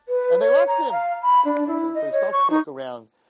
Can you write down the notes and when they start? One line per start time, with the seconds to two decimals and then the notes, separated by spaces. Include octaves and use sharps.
0.08 B4
0.40 C#5
0.68 A#5
0.92 F5
1.22 B5
1.45 D4
1.68 E4
1.95 D#5
2.13 C#5
2.32 C#6
2.50 D#4